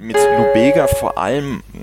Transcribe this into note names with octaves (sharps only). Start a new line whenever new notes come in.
G#4 C#5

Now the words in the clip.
mit Lubega vor allem,